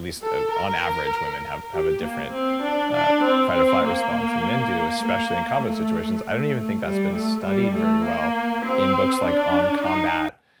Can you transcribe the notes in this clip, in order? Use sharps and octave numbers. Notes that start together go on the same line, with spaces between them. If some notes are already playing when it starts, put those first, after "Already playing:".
A4
A#4
G4
A#3
C4
D4
D4
C4
C4
A#3
A#3
A3
A3
A3
G3
A3
G3
A3
A#3
C4
D4
D#4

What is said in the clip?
least uh, on average, women have have a different uh, fight or flight response than men do, especially in combat situations. I don't even think that's been studied very well in books like On Combat